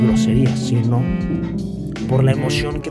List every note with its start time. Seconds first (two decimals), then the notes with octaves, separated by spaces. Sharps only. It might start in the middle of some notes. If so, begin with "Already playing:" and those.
Already playing: C3 A3
0.15 E1
0.39 C3
0.62 C4
0.85 C4
0.96 F3
1.08 G3
1.30 A1
1.53 G3
1.77 D3
2.00 A2 E3
2.23 A2
2.34 D3
2.45 F4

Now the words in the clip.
groserías, sino por la emoción que